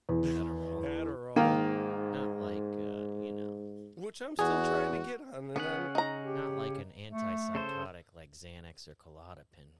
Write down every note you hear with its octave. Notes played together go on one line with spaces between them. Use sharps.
E2
G#2 D#3 A#3
E2 F#4 G#4
C#3 B3 C#4 F#5
D#4 A#5
G4
A3
C#3 A4 C5